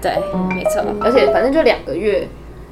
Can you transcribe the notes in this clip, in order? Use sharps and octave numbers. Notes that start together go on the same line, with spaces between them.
D5
F#3
D7
D#5
G#3
E6
G#4
E5